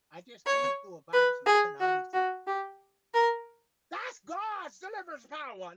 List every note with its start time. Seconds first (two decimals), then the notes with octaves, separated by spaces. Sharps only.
0.46 C#5
1.13 B4
1.46 G#4
1.80 F#4
2.13 F#4
2.47 G4
3.14 A#4